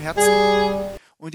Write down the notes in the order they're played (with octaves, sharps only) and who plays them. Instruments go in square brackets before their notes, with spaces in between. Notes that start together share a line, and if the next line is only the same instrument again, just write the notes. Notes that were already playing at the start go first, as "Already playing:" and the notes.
[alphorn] G3 [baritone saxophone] G#4